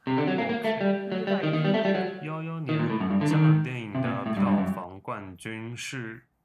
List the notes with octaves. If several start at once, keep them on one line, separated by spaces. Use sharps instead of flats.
C3
D3
F#3
A#3
A#3
A3
G3
F#3
G3
D#3
D#3
G3
A3
G3
F#3
D#3
A#2
A2
F#2
G2
D3
D#3
C3
A#2
A2
G2
G2
F#2